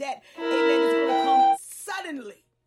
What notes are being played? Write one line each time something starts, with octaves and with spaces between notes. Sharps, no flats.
E4 A#4
G5